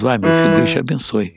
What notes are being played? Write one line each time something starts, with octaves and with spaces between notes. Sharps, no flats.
E3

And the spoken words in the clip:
Vai, meu filho, Deus te abençoe.